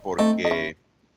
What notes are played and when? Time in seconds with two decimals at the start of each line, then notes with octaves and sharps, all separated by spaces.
0.18 A3 C4 D#4
0.45 D#4
0.51 C#4 E4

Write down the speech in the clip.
Porque,